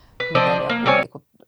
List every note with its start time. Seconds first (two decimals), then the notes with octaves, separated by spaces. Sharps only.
0.20 B4
0.35 F3 C4 D4 D#5
0.70 A#3
0.86 G3 C4 C#5 G#5